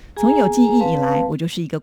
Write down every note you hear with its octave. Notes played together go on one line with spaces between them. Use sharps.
G#4 G#5 A#5
C4 B4 F5 A5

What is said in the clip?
从有记忆以来，我就是一个。